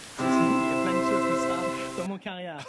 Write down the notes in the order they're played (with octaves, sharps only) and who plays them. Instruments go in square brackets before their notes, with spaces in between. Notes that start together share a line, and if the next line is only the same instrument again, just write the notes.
[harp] C3 E4 [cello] C5 E5